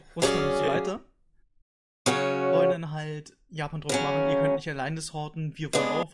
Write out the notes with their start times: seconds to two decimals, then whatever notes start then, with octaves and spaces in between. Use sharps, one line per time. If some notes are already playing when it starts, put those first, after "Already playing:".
0.22 F#3 C#4 G#4 D5 F5
2.06 C#3 F#3 C#4 F#4 C#5
3.89 C#3 F#3 C#4
5.73 G#3 B3 D4 G#4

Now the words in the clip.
Russland und so weiter, wollen dann halt Japan Druck machen, ihr könnt nicht allein das horten, wir wollen auch